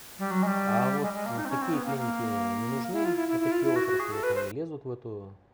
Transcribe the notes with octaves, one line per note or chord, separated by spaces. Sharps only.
G3
F#3
G#3
G3
G#3
G#3
A#3
D#4
C4
C#4
C4
B3
A#3
A#3
E4
F4
E4
E4
E4
F4
E4
F#4
F#4
G#4
A4
B4
C5